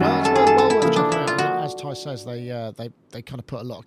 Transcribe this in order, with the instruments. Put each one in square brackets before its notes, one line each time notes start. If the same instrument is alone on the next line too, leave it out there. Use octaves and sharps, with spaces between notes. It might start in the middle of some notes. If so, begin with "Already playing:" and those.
Already playing: [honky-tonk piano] F#2 D#3 G3 [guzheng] F#4
[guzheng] A4
G#4
A4
A4
E4
[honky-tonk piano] C#3 F3 A#3 [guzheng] E4
[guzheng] D4
E4
F4
F#4